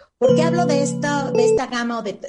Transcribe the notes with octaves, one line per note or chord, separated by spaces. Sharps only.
C5
C#3 F3 A#3 B4
A4